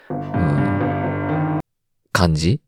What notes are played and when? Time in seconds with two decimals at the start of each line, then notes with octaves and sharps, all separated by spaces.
0.10 G1
0.34 G2
0.58 G2
0.81 G1
1.04 G1
1.29 D#3